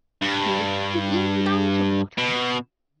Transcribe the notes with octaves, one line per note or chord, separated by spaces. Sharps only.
G2
B2